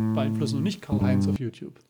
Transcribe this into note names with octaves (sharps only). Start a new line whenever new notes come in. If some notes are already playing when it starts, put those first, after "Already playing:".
Already playing: A2
G#2
G2